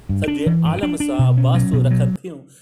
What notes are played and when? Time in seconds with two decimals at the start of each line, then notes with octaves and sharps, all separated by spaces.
0.09 G2
0.28 D4
0.46 E3
0.65 G2
0.83 D4
1.00 D4
1.19 B2
1.37 C#4
1.55 F#3
1.73 B2
1.91 F#3